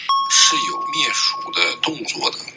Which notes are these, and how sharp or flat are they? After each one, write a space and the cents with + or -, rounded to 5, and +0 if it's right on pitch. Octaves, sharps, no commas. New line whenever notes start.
C#6 -20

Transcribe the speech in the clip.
是有灭鼠的动作的，